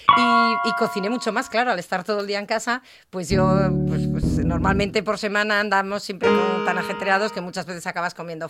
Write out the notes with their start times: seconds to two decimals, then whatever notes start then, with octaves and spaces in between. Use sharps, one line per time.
0.09 F5 B5 C#6
3.31 D2 A2 F#3
4.23 A#1 E2 G2 D#3
6.23 G#3 A#4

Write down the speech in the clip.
Y, y cociné mucho más, claro, al estar todo el día en casa, pues yo, pues, pues, normalmente por semana andamos siempre con tan ajetreados que muchas veces acabas comiendo